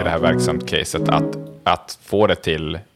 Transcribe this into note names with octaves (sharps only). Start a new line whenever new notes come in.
B2 F#3 B3
D#3 G#3 C#4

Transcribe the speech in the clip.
i det här verksamt-caset att, att få det till